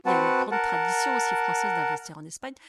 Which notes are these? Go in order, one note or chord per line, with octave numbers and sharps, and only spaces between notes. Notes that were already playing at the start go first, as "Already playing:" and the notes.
C4 F#4 B4 F#5 A5
A#4 F#5 A5